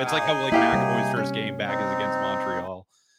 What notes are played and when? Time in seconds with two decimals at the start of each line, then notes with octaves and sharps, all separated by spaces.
0.06 D#4 G#4 G#5
0.52 A#3 E4 G4 F5
0.72 C3 G3 C#5
1.16 C#4
1.67 C4 D#4